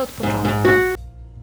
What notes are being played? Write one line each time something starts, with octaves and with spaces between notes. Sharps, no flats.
G#2
G#2
F#4